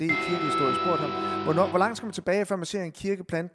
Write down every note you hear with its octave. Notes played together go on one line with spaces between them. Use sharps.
G2 G3 B3 E4 F#4 E6 C7